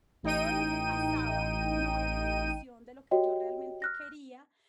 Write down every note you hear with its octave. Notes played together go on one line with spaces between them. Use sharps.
A1 D#4 G5 D#7
F#4 G4 C#5 D#5 G5
F6 F#6 A#6